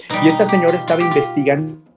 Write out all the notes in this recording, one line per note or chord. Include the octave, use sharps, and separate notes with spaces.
B2 G3 D#4
D#4
G4
F4
F4
G4
F4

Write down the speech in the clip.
y esta señora estaba investigando